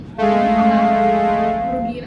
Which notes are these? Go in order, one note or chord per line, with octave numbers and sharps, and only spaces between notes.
G#3 A3 F5